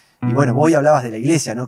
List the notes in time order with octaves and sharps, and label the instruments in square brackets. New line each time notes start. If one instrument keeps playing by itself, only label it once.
[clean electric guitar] B2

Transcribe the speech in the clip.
Y bueno, vos hoy hablabas de la iglesia, ¿no?